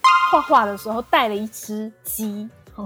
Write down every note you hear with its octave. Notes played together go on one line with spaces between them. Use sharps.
C6 D#6 F6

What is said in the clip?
画画的时候带了一只鸡，